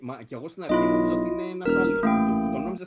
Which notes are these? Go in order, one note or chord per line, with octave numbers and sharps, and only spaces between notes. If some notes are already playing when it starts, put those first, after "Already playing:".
B1 E4 F4 D#5
E1 A#4 F6
A1 A3 A#3 G5